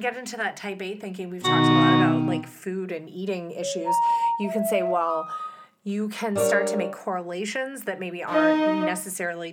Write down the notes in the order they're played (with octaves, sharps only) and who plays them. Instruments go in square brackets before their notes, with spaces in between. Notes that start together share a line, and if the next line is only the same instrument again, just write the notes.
[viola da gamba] B2 D#3 [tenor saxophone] F#4
[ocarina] C#5
A#5
E5
D#6
[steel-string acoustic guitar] G3 D4 A#4 C#5 F5
[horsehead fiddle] D#4 D#5